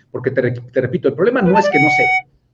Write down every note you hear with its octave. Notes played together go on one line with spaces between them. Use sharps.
B4
A5
D5
F#5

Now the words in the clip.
Porque te, te repito, el problema no es que no sé,